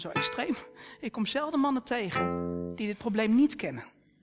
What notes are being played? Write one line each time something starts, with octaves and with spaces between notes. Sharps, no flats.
A4 B4
F2 C4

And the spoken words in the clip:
zo extreem. Ik kom zelden mannen tegen die dit probleem niet kennen.